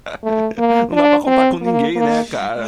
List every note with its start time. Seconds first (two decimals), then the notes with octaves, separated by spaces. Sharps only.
0.24 A3
0.58 A#3
0.93 D4
1.27 C4
1.62 A#3
1.96 A#3